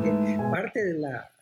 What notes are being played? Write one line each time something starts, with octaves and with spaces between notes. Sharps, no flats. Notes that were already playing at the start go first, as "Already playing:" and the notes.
Already playing: G#2 E3 A3 E5
B2 G#3 G#5